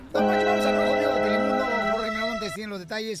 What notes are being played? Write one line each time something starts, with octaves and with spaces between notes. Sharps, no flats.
G#2 G#3 E5 G5 E6 F#6 B6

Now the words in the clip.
Don Poncho, vamos al Rojo Vivo de Telemundo. Jorge Miramontes tiene los detalles.